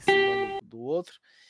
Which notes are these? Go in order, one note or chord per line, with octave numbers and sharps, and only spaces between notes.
G4